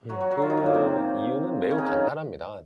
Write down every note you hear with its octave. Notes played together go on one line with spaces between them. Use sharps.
F#3 F#4
F#3 F#4
F#3 F#4
F3 F4
D#3 D#4
F#2 F#3
A#2 A#3
C3 C4
C#3 C#4
D#3 D#4
C#3 C#4